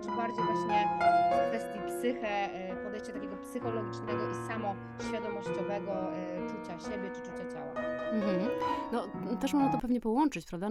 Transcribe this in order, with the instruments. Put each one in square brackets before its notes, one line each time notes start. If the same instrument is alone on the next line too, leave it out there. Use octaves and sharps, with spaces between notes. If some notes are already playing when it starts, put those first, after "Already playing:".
Already playing: [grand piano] G#3 F4
[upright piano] B5
[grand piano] F3 [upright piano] B5
[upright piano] G#5
[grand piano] F4
[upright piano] F5
[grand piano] B3 [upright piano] C#5
[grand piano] F4
F4
B3
C#4
A#2
[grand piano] A#2 [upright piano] B4
[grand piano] A#3
[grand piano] A#3 [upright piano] A#4
[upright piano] A#4
[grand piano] F3 [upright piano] B4
[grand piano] D#4
A#3
B3
B3
[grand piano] B3 [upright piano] D#5
[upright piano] D#5
[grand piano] D#4 [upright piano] C#5
[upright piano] B4
B5
[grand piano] C#4 [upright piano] A#5
[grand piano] F#3
[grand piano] D#3 [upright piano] G#5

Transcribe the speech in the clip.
czy bardziej właśnie z kwestii psychę, y, podejścia takiego psychologicznego i samoświadomościowego y, czucia siebie czy czucia ciała. Mhm. No, też można to pewnie połączyć, prawda?